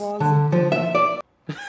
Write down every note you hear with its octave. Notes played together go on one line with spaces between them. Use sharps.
D3
F3
E5
D5